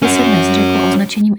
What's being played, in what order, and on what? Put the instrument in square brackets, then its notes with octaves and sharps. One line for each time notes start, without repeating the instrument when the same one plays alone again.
[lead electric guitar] C#4 F#4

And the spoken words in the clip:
by se dnes řeklo, označením